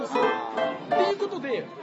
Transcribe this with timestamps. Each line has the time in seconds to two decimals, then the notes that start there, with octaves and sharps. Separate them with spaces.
0.15 B4
0.22 E4 A4 C5
0.57 C5 E5
0.91 D4 A4 D5 F5